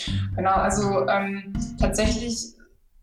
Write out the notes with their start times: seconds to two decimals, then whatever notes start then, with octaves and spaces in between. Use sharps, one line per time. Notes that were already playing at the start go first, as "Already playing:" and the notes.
0.07 G2
0.32 G#2
0.56 G#2
0.72 C#3
0.81 B2
1.55 A#3
1.80 B3
2.04 B3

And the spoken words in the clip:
Genau, also ähm, tatsächlich